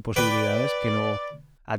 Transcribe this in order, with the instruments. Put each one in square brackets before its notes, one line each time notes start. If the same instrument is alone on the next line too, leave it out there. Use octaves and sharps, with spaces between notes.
[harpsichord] B4 G5 [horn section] D5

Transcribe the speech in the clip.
posibilidades que no a